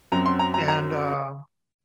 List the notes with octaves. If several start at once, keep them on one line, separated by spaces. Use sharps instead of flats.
F#2 F#3 C4 A#5
C6
A#5
A#5
A#5